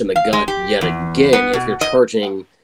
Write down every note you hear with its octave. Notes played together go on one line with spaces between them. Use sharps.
F5
G#3
G4
E2
B3
B2
D#5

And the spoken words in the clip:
in the gut yet again if you're charging